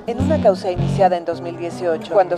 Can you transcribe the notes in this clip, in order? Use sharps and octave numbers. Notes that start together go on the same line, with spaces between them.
F#2 F#3 B3
F#1 E2 C#3 F#3